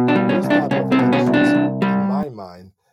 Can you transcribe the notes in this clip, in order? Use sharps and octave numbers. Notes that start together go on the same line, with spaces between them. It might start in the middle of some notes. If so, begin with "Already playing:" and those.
Already playing: B2
D4
G3
C#4
C2
D4
C2 C#4
C4
B2
C#4
C2
D4
C2
G3